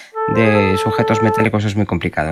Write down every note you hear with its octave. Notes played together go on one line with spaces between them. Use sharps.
A4
C5
G#4
A4
A4